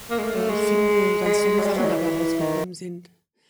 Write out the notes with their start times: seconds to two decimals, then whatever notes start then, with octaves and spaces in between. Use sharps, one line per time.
0.10 A#3
0.19 G#3
0.23 A3
0.36 A3
0.49 G#3
1.25 G#3
1.59 F#3
1.63 G3
1.77 F#3
1.84 D#3
1.89 E3
2.40 D#3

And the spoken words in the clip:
äh, ich finde, ganz tolle Sachen dabei rausgekommen sind.